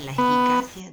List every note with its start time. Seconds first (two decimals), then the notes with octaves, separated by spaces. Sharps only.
0.18 B3